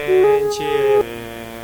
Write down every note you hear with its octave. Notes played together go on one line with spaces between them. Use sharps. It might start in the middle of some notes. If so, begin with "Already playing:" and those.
F#4
G#4
G#4
G#4